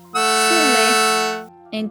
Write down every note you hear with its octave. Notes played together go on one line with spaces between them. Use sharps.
A3 F#5 E6